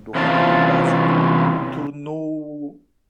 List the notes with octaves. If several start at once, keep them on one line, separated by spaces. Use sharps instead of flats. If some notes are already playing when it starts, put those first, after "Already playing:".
C3 E3 C#4 F4 C#5 A5